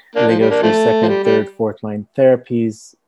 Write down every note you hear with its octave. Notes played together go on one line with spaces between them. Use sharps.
A#3 D4
F3
G3
A#3 D4
F3 A3
F3
G3
G3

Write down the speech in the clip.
They go through second, third, fourth line therapies.